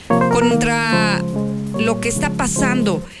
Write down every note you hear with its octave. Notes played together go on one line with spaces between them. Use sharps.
C3 F3 A#3 C#5
C5
A#4
A#4
D#3 A#3
C#3 F3 G#3 C5
C#3 G#3
A#2 G3 A#3 C#5
C#3 F3 G#3
C#3 F3 G#3 C5